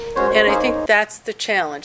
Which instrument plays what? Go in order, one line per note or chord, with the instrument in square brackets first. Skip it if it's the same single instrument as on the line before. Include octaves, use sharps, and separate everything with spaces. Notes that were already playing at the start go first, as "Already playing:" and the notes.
Already playing: [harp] A#4
[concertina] G#3 C#4 F#4 C#5 [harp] C5
[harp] C#5
[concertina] A#3 C#4 G#4 C5 [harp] D#4